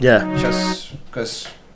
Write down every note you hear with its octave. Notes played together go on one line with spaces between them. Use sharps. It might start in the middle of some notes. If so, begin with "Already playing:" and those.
F#3 D#4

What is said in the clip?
Yeah. Just because